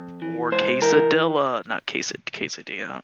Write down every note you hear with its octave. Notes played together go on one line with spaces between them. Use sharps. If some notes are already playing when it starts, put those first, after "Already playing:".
Already playing: F2
E3
G#2 C5
E3 A#4